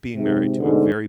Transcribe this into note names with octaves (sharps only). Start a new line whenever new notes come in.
G#2 C3
D2 G#2 B2 D3